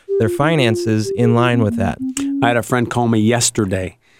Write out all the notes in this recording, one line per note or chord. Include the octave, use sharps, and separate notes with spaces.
G4
F4
D#4
F4
G4
G#4
F4
C4
A#3
C4
C#4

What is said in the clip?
their finances in line with that I had a friend call me yesterday